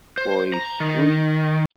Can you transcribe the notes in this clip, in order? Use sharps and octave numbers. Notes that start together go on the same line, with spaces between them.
C5
A#5
D#3